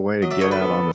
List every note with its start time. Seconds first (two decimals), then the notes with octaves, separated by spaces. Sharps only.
0.21 F#3 D#5
0.30 D5 E5
0.41 D3 C#5 D#5
0.51 A4 B4
0.61 B3